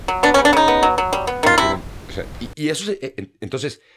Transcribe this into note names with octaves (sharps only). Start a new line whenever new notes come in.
F#3
B3 D4
C#4
C#3
D4
C#3 D#4
B3
F#3
F#3
G3
B3
D#3 F4
C3 E4